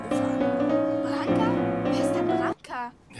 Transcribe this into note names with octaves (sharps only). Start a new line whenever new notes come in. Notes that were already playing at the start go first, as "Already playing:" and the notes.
Already playing: A#1 A2
C4 D4
B3 C#4
D4
C#4 D#4
A#1 A2 F3 C4 D4
B3 C#4
C4 D4
C#4 D#4
D#4 F4
E4 F#4